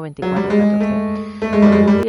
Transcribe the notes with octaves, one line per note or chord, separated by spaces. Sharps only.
F#3
G3
G#3
A3
A3
G#3
G3
G#3
G3